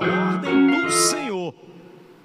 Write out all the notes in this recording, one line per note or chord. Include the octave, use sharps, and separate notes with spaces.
E3 F#3 G#3 G#4 G6
C#4 F#4 A#4 C#5
F5
E3 F4 A4 D#5
E5 G#5